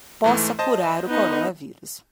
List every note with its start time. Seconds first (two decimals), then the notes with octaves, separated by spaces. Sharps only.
0.24 G#2 E3 A3
0.59 C5 D#5 A5
1.06 B3 D#4